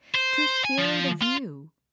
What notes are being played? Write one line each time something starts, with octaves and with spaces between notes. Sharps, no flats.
C5
G#5
F3
F4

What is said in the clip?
To share the view.